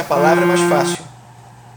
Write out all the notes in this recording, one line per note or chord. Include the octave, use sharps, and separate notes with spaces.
F3